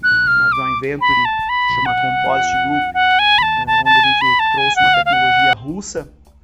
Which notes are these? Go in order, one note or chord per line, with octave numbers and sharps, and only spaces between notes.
F#6
F6
D6
B5
A5
B5
F#5
F#5
G#5
B5
A5
A5
A5
G#5
B5
A5
G#5
F#5
F5
F5
F#5